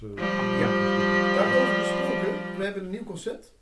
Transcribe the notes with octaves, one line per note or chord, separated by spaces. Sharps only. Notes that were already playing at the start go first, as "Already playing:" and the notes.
F3 G3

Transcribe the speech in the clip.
we Ja. een gast binnen. Daarover gesproken, we hebben een nieuw concept.